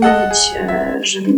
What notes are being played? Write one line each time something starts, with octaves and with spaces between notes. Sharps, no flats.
G#3 A4 D#5 F#5
G#4
E5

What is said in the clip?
mówić, e, że